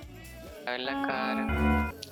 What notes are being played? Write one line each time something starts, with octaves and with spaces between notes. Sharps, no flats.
C#4
A3 C#4
D2 B4 F5 F#5